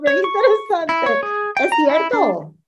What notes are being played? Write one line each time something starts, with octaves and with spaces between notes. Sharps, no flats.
C#5
C#6
E4
C#5
G#4
G5
A#5
E4
D4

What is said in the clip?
bien interesante. ¿Es cierto?